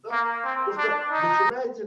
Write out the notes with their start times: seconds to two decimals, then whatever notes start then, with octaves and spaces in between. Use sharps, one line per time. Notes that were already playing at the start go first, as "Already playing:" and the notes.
0.11 A#3
0.44 C4
0.77 D4
1.11 D#4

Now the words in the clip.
да. Просто начинаете